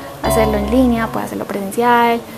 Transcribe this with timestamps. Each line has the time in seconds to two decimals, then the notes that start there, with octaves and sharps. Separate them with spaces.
0.24 C2 C#3 F#3 E5 B5 C6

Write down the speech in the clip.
hacerlo en línea, puedo hacerlo presencial,